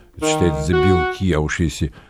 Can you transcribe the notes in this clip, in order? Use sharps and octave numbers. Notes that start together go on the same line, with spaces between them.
D#3
F#4